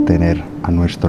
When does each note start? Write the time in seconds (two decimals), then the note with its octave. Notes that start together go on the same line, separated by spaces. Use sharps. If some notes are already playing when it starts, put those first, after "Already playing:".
Already playing: D4